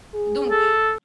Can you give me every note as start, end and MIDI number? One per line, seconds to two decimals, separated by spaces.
0.14 0.72 68
0.50 0.92 69